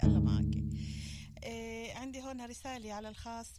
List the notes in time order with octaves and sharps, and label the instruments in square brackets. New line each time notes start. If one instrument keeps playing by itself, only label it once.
[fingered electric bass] D2 G#2